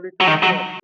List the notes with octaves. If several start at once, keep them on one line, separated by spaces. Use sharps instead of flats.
F#3
D#3
F#3